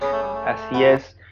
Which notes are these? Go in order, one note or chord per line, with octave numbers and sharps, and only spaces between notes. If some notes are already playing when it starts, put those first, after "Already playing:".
C#3 B3 C#4
A3
G3
A3
B2 B3